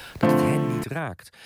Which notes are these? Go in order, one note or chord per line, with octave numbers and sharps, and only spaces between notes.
D3 F3 A3 C4